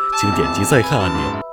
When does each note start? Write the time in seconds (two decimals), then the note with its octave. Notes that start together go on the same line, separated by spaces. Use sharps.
0.13 A5
0.23 F2
0.32 E2
0.43 F2 A5
0.71 G#5
1.01 F#2 A5
1.15 G#2